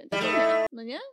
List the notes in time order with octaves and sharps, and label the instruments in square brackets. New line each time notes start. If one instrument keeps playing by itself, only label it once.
[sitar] G3
[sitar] A3 [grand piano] D#4
[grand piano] E4